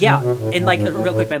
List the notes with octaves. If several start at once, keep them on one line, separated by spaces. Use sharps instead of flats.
C#3
B2
A2
A2
G#2
A2
A2